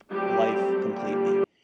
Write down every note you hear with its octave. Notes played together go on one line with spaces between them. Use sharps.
F#3 G3 A3 C4 G4
D3 F3 G3 A#3 G4